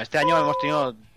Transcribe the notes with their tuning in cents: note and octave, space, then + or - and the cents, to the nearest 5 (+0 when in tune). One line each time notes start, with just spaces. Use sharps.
C5 +0 B5 +20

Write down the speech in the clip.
Este año hemos tenido